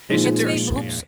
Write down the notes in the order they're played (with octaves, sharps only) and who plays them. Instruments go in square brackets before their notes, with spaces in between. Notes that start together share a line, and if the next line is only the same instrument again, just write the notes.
[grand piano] A#2 F3 G#3 [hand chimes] D#4